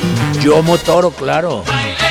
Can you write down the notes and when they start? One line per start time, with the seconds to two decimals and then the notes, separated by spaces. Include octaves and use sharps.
0.03 F3
0.12 A#2
0.22 D3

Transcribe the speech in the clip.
Yo Motoro, claro.